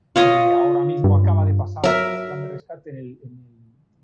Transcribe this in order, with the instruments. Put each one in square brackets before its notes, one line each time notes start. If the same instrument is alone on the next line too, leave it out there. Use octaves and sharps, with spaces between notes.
[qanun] F4 C#5 D#5
[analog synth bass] G2
[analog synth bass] F#3 [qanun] A#4 E5